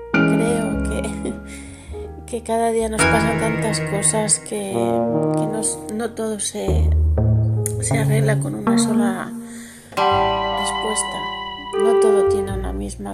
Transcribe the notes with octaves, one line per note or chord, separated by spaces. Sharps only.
E3 G#3 C#4 F6 D7
D#3 E3 A#4 G#5
A#2
D#3
D#2
A2
C#3
A#3
G3 F#5 A5 B5 C6
G4 A4